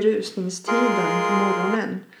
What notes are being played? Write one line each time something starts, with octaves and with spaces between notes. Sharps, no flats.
G#3 F4 G#4 A#4 C6